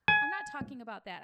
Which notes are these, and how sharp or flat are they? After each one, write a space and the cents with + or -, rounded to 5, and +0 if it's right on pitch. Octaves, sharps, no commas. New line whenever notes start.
G#5 +20